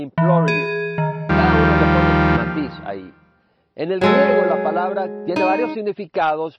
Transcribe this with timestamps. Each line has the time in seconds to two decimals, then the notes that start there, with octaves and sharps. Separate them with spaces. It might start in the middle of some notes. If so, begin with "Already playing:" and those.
0.18 E3
0.48 G#4
0.98 D#3
1.29 D#2 F3 G3
4.01 F#3 G#3 A4
5.36 D#4